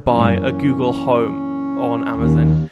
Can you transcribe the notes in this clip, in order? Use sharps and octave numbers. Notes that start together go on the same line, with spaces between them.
F#2 A#2 E3 C#4
D#2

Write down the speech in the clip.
buy Hmm. a Google Home on Amazon.